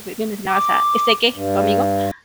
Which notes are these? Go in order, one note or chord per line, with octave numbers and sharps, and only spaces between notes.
D6
G2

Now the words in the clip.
Bien mencionabas a Ezeque, tu amigo,